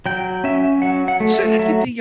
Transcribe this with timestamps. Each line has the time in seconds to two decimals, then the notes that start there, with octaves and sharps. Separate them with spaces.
0.06 F#3 G5
0.44 C#4 E5
0.82 F#3 F#5
1.08 F#5
1.20 A3
1.34 E5
1.59 F#3 E5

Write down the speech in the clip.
Será que tem